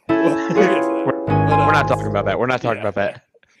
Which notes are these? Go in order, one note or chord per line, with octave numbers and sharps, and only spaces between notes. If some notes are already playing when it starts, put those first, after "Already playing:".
C#4 E4 A4 G6 G#6 E7
F4 G4 G#4 B4 C#5 F5
G#1 G#3 C#4 G#5
C5 G#5 C6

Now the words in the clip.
Yeah. We'll, we'll, get to that. we're, but, uh, we're not talking about that. We're not talking yeah, about that.